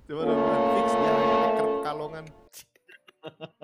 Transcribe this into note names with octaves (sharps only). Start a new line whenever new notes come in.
A3 A#3 C#4 F4 A4